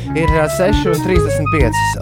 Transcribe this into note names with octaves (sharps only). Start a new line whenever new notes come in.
C#4
B5
E5
D4
A4
D#4
G#4
C#5
D#6
D#4
A#5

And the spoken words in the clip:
Ir ā, 6,35.